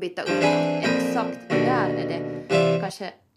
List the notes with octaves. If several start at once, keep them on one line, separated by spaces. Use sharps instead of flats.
G2 F3 G5
E3 C4 D4 G#4 G#5 B5
F2 A#2 G5 B5 D#6
D#2 B2 D3
C3 E3 F4 D5 E5